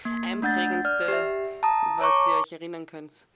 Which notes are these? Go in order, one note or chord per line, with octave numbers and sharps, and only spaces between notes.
A#3
A3 D4 F#5 G6 A6
D5 F6
G4 E5
A5 A#5 D#6
C#5 A#5 C#6 D6